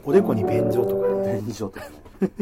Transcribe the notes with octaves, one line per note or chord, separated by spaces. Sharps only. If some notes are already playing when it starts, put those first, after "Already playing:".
A2 F#3 A3 F4
D#2 D3 F#3 F#4
B2 G3 G4
B2 G3 B4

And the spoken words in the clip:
おでこに便所とかね。便所とかね。